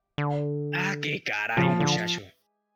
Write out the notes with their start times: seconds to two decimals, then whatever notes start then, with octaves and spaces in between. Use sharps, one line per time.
0.18 D3
1.57 C#3 F3
1.80 D3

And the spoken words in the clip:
Ah, qué caray, muchacho.